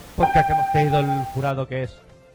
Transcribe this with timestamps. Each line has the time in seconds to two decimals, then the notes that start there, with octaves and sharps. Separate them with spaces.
0.23 G5